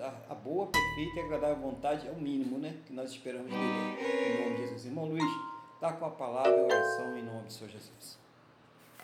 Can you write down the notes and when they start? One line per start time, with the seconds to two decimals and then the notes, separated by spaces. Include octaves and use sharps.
0.74 D#1 B5
3.48 G3 B3 D#4 G4
3.97 C4 C#4 A#4 B4 C#5
5.20 A#5 C6 F6
6.45 F#4 A#4 D5 E5
6.70 A4 B4 F5 G5 C6 G6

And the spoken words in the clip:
A, a boa, perfeita e agradável vontade é o mínimo, né? Que nós esperamos dele aí. Em nome de Jesus. Irmão Luiz, está com a palavra e a oração em nome do Senhor Jesus.